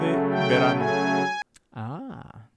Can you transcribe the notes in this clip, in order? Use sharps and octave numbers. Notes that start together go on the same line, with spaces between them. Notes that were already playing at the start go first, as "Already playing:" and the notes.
Already playing: C#3 F#3 A3
G5
G#5